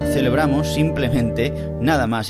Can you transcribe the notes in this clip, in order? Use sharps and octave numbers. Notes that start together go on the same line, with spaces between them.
D#2 D4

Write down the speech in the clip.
celebramos simplemente, nada más